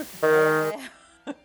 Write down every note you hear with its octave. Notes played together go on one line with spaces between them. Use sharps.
D#3